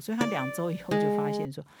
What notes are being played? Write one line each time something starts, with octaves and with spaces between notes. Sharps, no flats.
D5
G#3